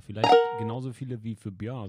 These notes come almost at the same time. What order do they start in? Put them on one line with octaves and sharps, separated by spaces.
A#5 G#5 F#5 A#4